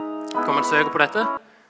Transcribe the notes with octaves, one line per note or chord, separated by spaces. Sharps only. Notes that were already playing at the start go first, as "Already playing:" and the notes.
Already playing: G#3 D#4 E5 A#5
G#3 B3 E4 B5
C#6
B5
A#5
C#4 E4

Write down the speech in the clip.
Kan man søke på dette?